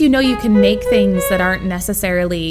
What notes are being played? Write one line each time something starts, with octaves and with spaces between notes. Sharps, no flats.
G#4
B4
B4
C#5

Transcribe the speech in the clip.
you know you can make things that aren't necessarily